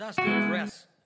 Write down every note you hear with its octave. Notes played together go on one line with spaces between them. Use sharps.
F#4
G#3 B3 E4